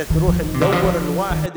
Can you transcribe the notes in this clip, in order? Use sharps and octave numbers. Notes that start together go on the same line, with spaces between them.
D#3
F3
D#3
C3
D3
F3
F3
D#3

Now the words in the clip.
تروح تدور الواحد